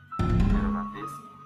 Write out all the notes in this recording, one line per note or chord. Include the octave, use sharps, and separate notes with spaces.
F3
A2
G3
G#3